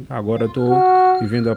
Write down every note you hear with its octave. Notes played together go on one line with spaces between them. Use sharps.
F#4